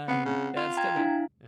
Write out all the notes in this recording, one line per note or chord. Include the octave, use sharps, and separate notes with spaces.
B3 C4 F#5
C#3
F4
G5 A#5 G#6
D4 E4 F5